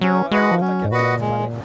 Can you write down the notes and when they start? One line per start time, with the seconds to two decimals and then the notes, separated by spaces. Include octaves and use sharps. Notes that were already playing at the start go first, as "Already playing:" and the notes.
0.01 F#3 C#4
0.31 G#3 F#4 B4 D#5 F#5
0.51 F3
0.61 F#3 C#4
0.84 G#2
0.91 A#2 F#4 B4 D#5 F#5
1.21 G#3